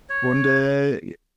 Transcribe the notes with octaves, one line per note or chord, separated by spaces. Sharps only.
C#5